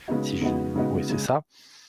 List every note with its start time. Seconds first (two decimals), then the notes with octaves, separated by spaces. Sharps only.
0.08 C#3 G#3 B3 D#4 F#4
0.42 C#3 G#3 B3 D#4 F#4
0.76 C#3 G#3 B3 D#4 F#4
1.10 C#3 G#3